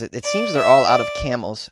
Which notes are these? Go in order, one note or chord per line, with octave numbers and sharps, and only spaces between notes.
D5
E5
D5